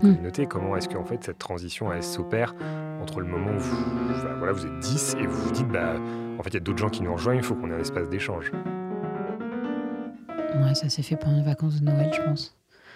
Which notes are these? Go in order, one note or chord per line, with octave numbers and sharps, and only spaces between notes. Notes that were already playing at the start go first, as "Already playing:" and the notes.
Already playing: F#3
F3
F3
F#3
F3
D#3
C#3
C3
B2
A#2
B2
C3
C3
C#3
C3
A#2
A2
A#2
A#2
A#2
A#2
A#2
A2
A#2
B2
B2
C#3
F#3
F#3
G#3
F#3
G3
A3
A#3
B3
D4
E4
D#4
D#4
D#4
D#4
E4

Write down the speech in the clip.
communauté. Comment est-ce qu'en fait cette transition elle s'opère entre le moment où vous, bah, voilà, vous êtes 10 et vous vous dites, bah, en fait il y a d'autres gens qui nous rejoignent, il faut qu'on ait un espace d'échange Ouais, ça s'est fait pendant les vacances de Noël, je pense